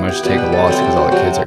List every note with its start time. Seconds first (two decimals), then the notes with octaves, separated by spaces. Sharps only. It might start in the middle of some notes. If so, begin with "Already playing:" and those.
Already playing: B3 E4
0.09 G4
0.23 B2 G3 B3 B4
0.38 B4
0.52 A4
0.67 C3 F#3 C4 G4
0.82 G4
0.97 F#4
1.11 C3 F#3 C4 G4